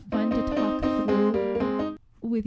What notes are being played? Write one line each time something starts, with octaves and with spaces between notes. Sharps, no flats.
C4 D#4
C4 D#4
D4
C4 D#4
C4 D#4
G#3 C4
G3 A#3
A#3
G#3 C4
D#4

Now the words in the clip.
fun to talk through with